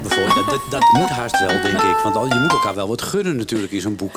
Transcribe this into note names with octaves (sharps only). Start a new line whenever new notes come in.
F#4
C#6
A#5
F#5
G5
F#4
F#4
A4
F5
C6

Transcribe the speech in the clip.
bijvoorbeeld. Dat, dat, moet haast wel, denk ik. Want al- je moet elkaar wel wat gunnen natuurlijk in zo'n boek.